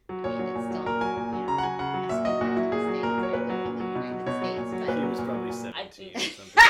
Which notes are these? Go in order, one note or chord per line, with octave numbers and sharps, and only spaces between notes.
F#3
A#2 C#5
F#3
A#2
F#3
A#2 A#4
F#3 G#5
A#2
F#3
C#3 A#5
F#5
F#3 G#5
C#3 F#5
F#3
A#2 E5
F#3 D#5
A#2 F#4
F#3 E4
A#2 G#4
F#3
A#2 A#4
F#3
C#5
A#2 B4
F#3
A#2
F#3
B2
F#3
B2 C#5
F#3
A#2
F#3
A#2 B4
F#3
A#2
F#3
A#2